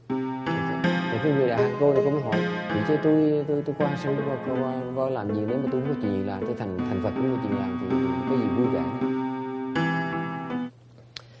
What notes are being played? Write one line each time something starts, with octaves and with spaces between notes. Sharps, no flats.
C3
E3
F3
G#3
G#3
F3
E3
F3
G#3
A3
C4
B3
A3
B3
C4
B3
B3
A3
B2
C3
B2
C3
B2
C3
C3
E3
E3
B3